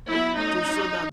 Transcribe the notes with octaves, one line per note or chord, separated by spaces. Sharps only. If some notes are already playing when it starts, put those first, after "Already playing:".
F#3 B3 E4
F#3 A3 C#4 D#4
F#3 C#4